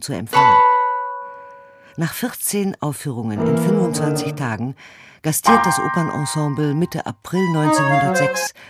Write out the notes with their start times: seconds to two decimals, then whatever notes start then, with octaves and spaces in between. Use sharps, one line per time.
0.33 B4 C#5 A5 B5
3.36 E3 A#3
3.91 D3 D#3
5.45 G5 A#5 C6 D6 G6
7.35 B5
7.63 D#4
7.76 C#5
7.90 F5
8.03 F#3
8.14 C5
8.33 G#5